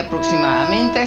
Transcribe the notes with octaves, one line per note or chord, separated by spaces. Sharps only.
E4